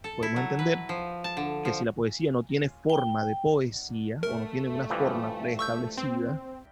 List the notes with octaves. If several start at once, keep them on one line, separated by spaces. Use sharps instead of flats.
A4
E4
F#3
B4
F3
A5
D3
F3
G5
A3 A#4
G2 E3 F3
C#6 E6 G6
C4